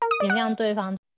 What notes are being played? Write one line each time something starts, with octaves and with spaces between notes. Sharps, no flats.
A#4
D#6
D5
F#5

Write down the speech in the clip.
原谅对方，